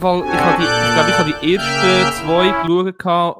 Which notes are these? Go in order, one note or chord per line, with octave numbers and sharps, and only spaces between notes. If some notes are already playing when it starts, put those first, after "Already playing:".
C4 D4 F#4 G4 A4 G#5
A#2 A4 D5 D6 F#6 G6
C#3 A#3 E5 G5 F6 G6
C#4 E4